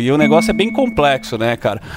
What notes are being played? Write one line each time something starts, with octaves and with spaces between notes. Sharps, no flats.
A3 C#7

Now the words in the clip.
E o negócio é bem complexo, né, cara?